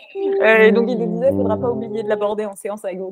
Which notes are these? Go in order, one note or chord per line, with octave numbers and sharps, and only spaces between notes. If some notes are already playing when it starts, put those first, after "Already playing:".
G4
G3
F3
G2
C3
G#4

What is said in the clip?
Euh, Donc il nous disait il faudra pas oublier de l'aborder en séance avec vos